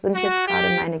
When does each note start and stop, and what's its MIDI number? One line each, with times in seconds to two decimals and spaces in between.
0.15 0.46 66
0.48 0.81 67